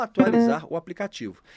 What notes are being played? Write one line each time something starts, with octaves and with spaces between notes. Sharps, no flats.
C4
A3
A#3